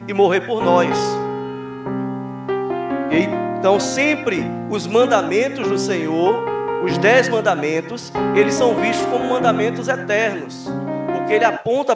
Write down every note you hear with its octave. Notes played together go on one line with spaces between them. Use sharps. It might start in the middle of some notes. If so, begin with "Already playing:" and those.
Already playing: A#2 G3
C3 G3 A#4
G#4
C3 G3
G4
F4
C#4
A#2 G3 D#4
F4
C4
A#2 F3
C#4
C3 G3 G4
A#4
G#4
A#4
C#3 F3
C3 G3 G#4
C#4
D#4
F4
G4
C4
C3 F3
C#3 G3 C#4
D#4
F4
D#4